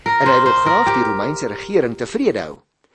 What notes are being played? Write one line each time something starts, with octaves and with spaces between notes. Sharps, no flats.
A#4
C5
C5
A#4
G4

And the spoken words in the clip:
en hy wil graag die Romeinse regering tevrede hou.